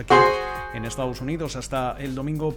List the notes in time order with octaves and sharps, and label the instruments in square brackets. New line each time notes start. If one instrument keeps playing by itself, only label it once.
[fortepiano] F#4 G#4 C5 C6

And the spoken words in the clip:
aquí en Estados Unidos. Hasta el domingo